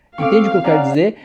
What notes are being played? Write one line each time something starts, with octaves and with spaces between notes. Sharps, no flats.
C4 A4 F5 C#6 D6 D7
C3 C#4 D5 F#5 A#5